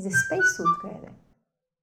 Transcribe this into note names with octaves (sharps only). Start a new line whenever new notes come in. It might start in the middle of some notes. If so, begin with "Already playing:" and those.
G6
F#6
D6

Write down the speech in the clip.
זה ספייסות כאלה.